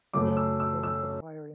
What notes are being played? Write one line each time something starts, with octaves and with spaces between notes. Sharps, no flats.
F#2 C#3 F#3 A3 D6
E6
E6
E6